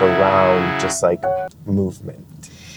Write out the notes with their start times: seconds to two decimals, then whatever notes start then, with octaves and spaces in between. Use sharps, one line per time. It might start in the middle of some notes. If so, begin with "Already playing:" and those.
Already playing: C#3 F#3 E4 G#4 E5
1.23 C#5 F#5